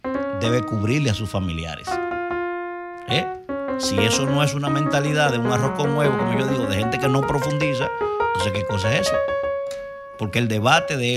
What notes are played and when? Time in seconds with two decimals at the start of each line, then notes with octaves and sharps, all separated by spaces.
0.04 C4
0.15 C#4
0.44 D#4
1.87 F#4
1.91 F4
2.11 F4
2.31 F4
3.09 F#4
3.49 C#4
3.68 C4
3.83 C4
3.98 A#3
4.13 C4
4.27 C#4
4.67 D#4
4.86 C#4
5.06 C4
5.26 A#3
5.45 G#3
5.65 F#3
5.84 A#3
6.04 G#3
6.19 F#3
6.34 G#3
6.48 C4
6.63 C#4
6.82 F#4
7.03 G#4
7.23 A#4
7.42 C5
7.61 C5
7.81 A#4
8.01 G#4
8.20 A#4
8.40 C5
8.55 C5
8.69 A#4
8.84 C#5
8.98 C#5
9.06 D#5
9.14 C#5
9.28 C#5
9.43 C#5
10.76 C#5